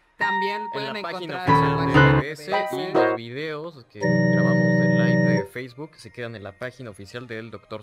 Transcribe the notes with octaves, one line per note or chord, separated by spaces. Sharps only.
A#5 A#6
D#1 C#4 A4 B5
C#2 D#4 A4 B4 C5 F#6
D#5 G5 B5
F#4
E4 F#4 A#4 C5 C#5 D#5
C3 E3 F#3 D#4 D5 A#6